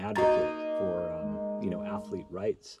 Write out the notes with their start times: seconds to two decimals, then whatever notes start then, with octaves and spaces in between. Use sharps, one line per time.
0.16 A#3 D#4 F#4 A#5 A6
1.21 G#3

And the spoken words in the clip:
advocate for um, you know athlete rights